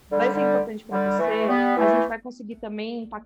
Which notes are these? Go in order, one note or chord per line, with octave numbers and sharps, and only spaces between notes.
D3 G3
D3 G3
D3 G3
E3 A3
G3 B3
E3 A3